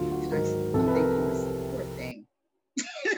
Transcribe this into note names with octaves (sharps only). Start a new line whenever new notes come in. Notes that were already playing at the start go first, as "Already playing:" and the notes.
Already playing: D2 D3 F#3 F4
F#4
G#2 D#3 F#3 A#4
C2 C3 F3 A4
B4
A#4